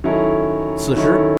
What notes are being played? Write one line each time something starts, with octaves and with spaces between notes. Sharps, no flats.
D#3 F#3 C#4 E4 A4
D#3 F#3 C#4 E4 A4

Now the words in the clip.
此时，